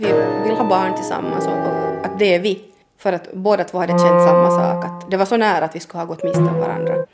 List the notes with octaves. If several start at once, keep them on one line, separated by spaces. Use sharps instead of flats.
A#2 C#3 F#3 D#4 A5
F#2 E3 G4
F3
C#5
E3 F4
B4
C5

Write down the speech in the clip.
vi vill ha barn tillsammans och, och att det är vi. För att båda två hade känt samma sak, att det var så nära att vi skulle ha gått miste om varandra.